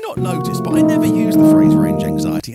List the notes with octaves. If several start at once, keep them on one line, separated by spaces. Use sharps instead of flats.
C3 F3 A#3 F#4
C#3 F3 A3
D#4
A#2 F3 A3 E4
A#2 F#3 A3
D#3 G#3 D#4
D#3 G3 A#3